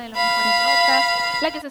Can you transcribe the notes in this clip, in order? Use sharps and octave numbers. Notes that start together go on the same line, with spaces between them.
F5 B5